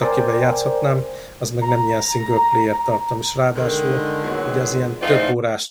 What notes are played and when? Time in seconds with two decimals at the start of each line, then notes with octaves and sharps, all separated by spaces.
0.02 A#4 C5 D5 G5 G#5
1.62 A#5
3.55 D3 D#3 G#3
4.24 A#2 D3 D#3 F#3 G#3 B3
5.01 E3 A3 C4 D#4 F4 D5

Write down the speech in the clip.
akivel játszhatnám, az meg nem ilyen single player tartom, és ráadásul ugye az ilyen több órás